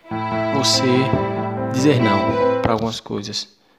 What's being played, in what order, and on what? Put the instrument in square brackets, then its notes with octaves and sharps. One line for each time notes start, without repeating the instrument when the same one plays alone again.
[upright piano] A2 [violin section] E4
[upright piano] A2
A2
C4
A2
G3
A2
C4
G3
[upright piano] A2 [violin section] E4
[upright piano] C4
[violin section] B4
[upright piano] C4